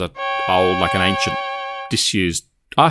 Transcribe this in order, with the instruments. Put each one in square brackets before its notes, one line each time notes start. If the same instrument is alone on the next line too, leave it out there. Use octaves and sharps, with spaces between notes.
[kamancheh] C#5 G5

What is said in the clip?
a old like an ancient disused I